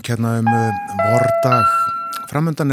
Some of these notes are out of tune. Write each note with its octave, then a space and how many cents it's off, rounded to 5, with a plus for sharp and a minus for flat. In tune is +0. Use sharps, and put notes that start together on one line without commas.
G#5 -30
E5 +30
E6 +45